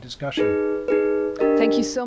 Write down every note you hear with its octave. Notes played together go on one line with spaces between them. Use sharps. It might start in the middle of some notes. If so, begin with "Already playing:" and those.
D#4 G#4 B4
D#4 G#4 B4
D4 G4 A#4 D#5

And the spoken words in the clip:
discussion. Thank you so